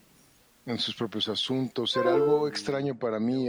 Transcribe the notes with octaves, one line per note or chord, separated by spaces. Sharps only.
C5
F4
A4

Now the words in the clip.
en sus propios asuntos. Era algo extraño para mí.